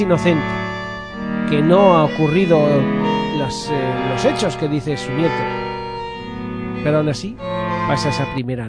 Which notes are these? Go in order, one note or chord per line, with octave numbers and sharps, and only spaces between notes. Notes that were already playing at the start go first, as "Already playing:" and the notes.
Already playing: A2 F#3 A3
D5
D#3 G3 A#3
C#5
B4
C#3 E3 G#3 B3
A#4
B2 G3 A#3 A#4
G#4
B2 G3 B3 G4
A4
A#4
A2 F#3 B3
B4
A2 F3 A3 C#5
C5
B4